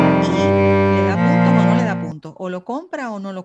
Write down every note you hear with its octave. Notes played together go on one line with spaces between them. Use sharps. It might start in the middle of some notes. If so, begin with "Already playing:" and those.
Already playing: F2 C3 D#3 G3
G2 G3
A#2 F3